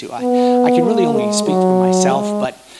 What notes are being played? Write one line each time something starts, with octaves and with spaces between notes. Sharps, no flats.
B3
A#3
G#3
F#3
G#3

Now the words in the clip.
to, I, I can really only speak for myself, but